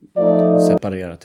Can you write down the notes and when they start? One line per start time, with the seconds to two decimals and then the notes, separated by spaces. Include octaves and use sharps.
0.17 F3 A3 D#4 D5